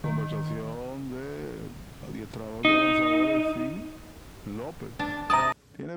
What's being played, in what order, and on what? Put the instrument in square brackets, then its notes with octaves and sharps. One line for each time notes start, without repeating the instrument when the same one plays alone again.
[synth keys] D#3
[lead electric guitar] D#4
[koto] D4 A5
[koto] C3 D5 A5 [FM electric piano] A#5 D#6